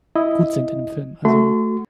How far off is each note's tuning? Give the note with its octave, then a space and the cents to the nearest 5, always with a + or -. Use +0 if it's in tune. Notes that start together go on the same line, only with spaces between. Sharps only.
E4 -5 D#5 +0
A3 +0 F#4 +0 C6 -35